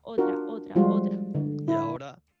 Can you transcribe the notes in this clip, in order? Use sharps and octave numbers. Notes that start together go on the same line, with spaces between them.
D4 F4 F#4 A#4
F3 G3 G#3 F4 F#4
D3
E4